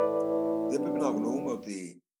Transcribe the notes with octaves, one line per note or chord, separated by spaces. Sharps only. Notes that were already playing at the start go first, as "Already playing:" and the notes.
Already playing: A2 E3 A3 E4 B4 D5
C3 F#3 B3 D4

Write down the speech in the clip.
δεν πρέπει να αγνοούμε ότι